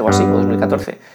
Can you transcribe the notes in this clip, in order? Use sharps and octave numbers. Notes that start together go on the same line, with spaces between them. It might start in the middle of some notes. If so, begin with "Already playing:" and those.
G2 B3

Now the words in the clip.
o así, o 2014.